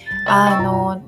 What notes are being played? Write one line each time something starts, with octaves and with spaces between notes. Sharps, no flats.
A6
C3 G3 E5 A#5
D#4 G5 C#6 E6
F#2 B2 F4 A#5